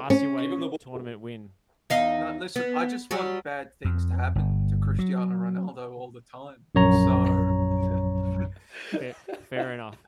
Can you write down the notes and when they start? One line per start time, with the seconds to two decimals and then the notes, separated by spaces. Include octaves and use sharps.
0.10 C#4
1.90 E2 D#4 F5
2.56 B3
3.11 F#3 G3 F#4
3.85 F2
4.35 G1
4.99 F#3
6.75 A#1 F#2 C#5 A#5